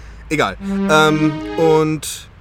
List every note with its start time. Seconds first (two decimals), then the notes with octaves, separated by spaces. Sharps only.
0.58 G3
0.92 D#4
1.39 G#4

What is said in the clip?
Egal. Ähm, und